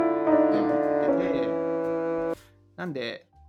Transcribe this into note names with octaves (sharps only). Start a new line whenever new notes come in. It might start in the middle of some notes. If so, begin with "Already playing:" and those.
Already playing: D3 E4 F4
D#4
D4
D4
E3 C#4